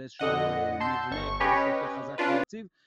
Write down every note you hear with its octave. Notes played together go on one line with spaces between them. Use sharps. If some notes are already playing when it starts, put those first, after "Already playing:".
F2 D3 D#5 F#5
A5 C6 E6 G6
G1 C#6
C#4 G4 B4 C#5 D#5
C#4 D4 F4 B4